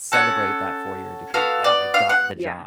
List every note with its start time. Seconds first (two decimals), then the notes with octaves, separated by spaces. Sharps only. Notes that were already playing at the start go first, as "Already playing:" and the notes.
0.12 C#4 F#4 A4 F#5
1.34 B3 F#4 A4 F5
1.64 D5
1.94 F5
2.09 F#5